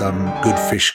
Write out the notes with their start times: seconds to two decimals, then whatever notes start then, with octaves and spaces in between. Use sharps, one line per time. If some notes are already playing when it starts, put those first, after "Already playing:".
Already playing: G#1 F2
0.09 D3
0.26 D3 G5
0.36 G#5
0.45 G3 G5
0.55 D#5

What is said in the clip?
um, Good Fish